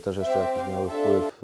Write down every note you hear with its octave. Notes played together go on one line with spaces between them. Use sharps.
C4 G4 E5
F5
D4 F4 A4 E5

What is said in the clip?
też jeszcze jakiś miały wpływ,